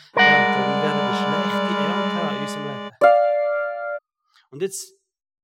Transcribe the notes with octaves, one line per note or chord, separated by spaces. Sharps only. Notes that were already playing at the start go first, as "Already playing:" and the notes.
G3 G#3 A#4 D5 F#5
D5 F5